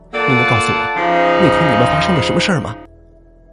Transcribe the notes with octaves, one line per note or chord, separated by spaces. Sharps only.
A#3 F4 A4 D5 F#5 A5
C#3 F3 D#4